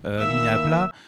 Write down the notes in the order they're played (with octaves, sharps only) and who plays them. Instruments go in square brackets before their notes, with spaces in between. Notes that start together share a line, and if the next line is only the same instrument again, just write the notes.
[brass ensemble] D#3 E3 A#3 [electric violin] E5 E6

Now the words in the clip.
euh, mis à plat